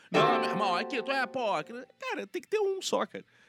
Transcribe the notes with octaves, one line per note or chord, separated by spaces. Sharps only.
A#3 C4 F#4 G4 A4 D#5